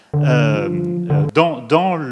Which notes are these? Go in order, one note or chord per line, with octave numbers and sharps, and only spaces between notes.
D3
F3
D3